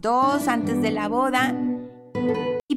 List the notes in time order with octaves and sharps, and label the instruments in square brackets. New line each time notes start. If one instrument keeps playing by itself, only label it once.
[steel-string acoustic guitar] D4
E4
D4
G2 E3 G3 B3
B2 B3 D4
E2 D3 B3 B4
A4
B4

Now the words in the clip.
dos antes de la boda, y